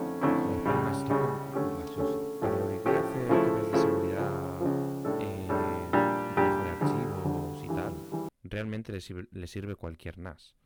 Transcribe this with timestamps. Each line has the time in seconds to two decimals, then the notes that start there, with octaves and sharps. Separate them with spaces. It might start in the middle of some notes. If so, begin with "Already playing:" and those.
Already playing: F2 D3 A3 C#4 E4
0.21 F2 D3 A3 C#4 E4
0.66 C#2 C#3 G3
1.10 C#2 C#3 G3
1.53 D3 A3 C#4 G4
1.98 D3 A3 C#4 G4
2.41 A2 F3 A3 C#4 G4
2.85 A2 F3 A3 C#4 G4
3.29 C#3 F3 A3 E4
3.73 C#3 F3 A3 E4
4.18 C#2 C#3 F3
4.61 C#2 C#3 F3
5.05 A2 G3 D4 A4
5.49 A2 G3 D4 A4
5.93 A#2 G3 D4 G4
6.37 A#2 G3 D4 G4
6.81 D2 D3 G3
7.24 D2 D3 G3
7.68 G2 E3 G3
8.12 E3 G3